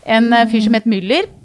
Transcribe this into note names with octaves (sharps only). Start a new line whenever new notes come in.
A3
B3
A3
A3
G#3